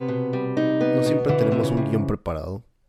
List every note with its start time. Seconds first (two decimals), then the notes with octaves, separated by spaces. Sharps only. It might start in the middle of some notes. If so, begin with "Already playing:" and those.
Already playing: C3 B3
0.08 B2
0.33 G3
0.57 D#4
0.81 B3
1.06 B2
1.29 D3 E3
1.41 C#3
1.52 F2 C3
1.63 C#3
1.77 C3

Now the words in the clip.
No siempre tenemos un guion preparado.